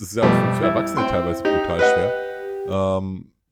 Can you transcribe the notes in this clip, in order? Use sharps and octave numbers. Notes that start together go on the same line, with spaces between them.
F2 B2 G3 A3
E4
C4 G5 C6
D#4 G4
B4 D#5 F#5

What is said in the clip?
Das ist ja auch für, für Erwachsene teilweise brutal schwer. Ähm,